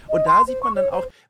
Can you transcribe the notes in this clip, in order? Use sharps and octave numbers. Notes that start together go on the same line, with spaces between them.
D#5
C6
C5
C#6
C#5
C5